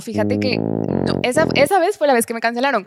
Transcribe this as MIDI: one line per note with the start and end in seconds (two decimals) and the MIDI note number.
0.14 0.47 44
0.50 0.86 33
0.87 1.17 30
1.35 1.62 28